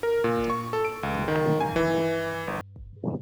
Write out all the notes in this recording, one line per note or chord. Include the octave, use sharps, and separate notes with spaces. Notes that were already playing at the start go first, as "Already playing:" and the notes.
A#4
A#2
C#6
A4
D7
C#2
D#3
G#5
E3
G1